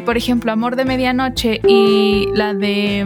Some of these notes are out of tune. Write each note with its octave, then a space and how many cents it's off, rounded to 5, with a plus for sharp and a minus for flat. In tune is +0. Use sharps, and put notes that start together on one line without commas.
G4 +10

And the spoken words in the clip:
por ejemplo, Amor de Medianoche y la de